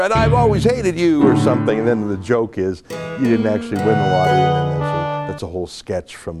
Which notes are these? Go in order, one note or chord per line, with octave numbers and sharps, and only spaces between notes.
D2 A2 C#3
A2 D3 D#3
E3 G#3
A#3
A#2 D3 E3 F#5
G#4 B4 D#5
D4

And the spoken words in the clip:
and I've always hated you or something? And then the joke is you didn't actually win the lottery and then there's a, that's a whole sketch from